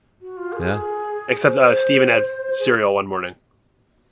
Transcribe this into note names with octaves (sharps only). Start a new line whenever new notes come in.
F#4
F4
A#4
G#4
C5
G#4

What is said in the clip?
Yeah. except uh, Steven had cereal one morning.